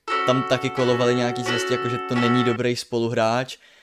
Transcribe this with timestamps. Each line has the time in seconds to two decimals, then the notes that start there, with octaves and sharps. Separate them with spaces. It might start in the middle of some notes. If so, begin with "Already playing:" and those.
0.08 C#4 F#4 A4
0.77 C#4 F#4 A4
1.46 C#4 F#4 A4
2.16 C#4 F#4 A4